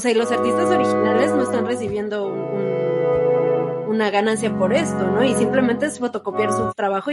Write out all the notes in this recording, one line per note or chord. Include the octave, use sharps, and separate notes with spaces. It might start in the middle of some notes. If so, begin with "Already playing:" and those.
G#2 G#3 B3 F#4
C#3 E3 B3 E4 A4
F#2 C#3 G#3 B3 F#4
A2 G#3 C#4 F#4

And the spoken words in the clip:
sea, y los artistas originales no están recibiendo un, una ganancia por esto, ¿no? Y simplemente es fotocopiar su trabajo